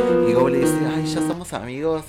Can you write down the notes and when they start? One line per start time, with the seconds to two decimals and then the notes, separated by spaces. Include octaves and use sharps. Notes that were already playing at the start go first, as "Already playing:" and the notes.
Already playing: F#3 A#3 B3
0.08 F3
0.55 F3
0.62 D#3
1.17 D#3